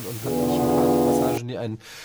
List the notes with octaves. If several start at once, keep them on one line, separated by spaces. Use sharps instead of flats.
E2 D3 B3 F4 G#4